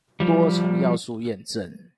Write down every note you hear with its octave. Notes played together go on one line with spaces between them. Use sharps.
F3 G3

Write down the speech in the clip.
多重要素验证，